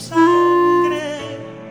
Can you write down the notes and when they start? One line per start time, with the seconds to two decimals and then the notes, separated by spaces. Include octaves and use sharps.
0.16 E4
0.27 F4